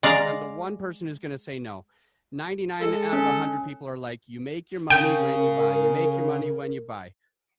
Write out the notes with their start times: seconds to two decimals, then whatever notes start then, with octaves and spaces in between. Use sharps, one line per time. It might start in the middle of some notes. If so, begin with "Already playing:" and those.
0.03 G#3 D5 F5 A#5
2.81 G#3 A4
3.13 C#4
4.90 C#3 A#4 G5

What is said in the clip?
I'm the one person who's going to say no. 99 out of 100 people are like, you make your money when you buy. You make your money when you buy.